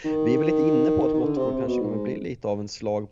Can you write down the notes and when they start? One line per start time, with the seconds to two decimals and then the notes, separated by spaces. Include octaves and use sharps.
0.04 D#3
1.13 D#3
1.22 D3
1.36 C3
1.58 C3
1.66 B2
1.80 G#2